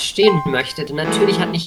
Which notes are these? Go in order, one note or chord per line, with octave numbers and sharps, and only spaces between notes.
G5 C6
E3 F#3 G#3 A3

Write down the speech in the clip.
stehen möchte. Denn natürlich hat nicht